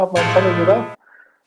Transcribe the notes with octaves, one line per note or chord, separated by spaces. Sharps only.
A2 F3 G#3 A3